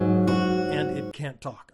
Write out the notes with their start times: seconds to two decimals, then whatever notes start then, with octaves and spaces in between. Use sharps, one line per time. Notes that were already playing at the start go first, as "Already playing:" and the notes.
Already playing: G#2 F#3
0.27 F#4